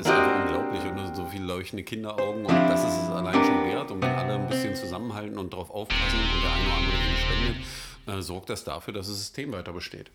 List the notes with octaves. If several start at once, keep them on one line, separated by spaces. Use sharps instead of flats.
A#3 C4 D4 F#4 G4 D#5
C5
F3 C4 D4 E4 F4 G4
B3 C4 D4 G4 A#4
C3 B3 C4
C4
D#1 C3